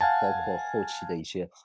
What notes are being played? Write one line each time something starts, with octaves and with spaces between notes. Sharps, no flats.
F5 F#5 G#5 A5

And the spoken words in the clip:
包括后期的一些